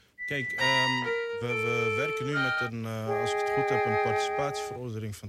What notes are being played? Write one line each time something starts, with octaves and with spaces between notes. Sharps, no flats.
B6
A#5 B5
A#4
A4 D7
D#5 G5 F6
G#4 D#5 G5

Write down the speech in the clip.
Kijk, ehm, we, we werken nu met een, eh, als ik het goed heb, een participatieverordening van